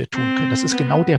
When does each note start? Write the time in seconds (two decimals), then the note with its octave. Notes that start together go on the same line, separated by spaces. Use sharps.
0.14 C4
0.71 B3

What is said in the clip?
wir tun können. Das ist genau der